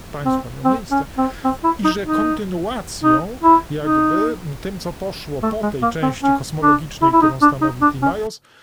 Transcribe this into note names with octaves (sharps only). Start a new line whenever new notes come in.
C4
C4
C#4
C4
C4
E4
D#4
D#4
D#4
E4
D#4
A3
G#3
A#3
C4
C#4
D4
E4
E4
D#4
D4
D#4
D4
C#4